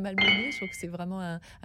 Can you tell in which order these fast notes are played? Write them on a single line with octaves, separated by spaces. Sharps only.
C7 G7 F#7 C#7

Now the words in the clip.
malmenée, je trouve que c'est vraiment un,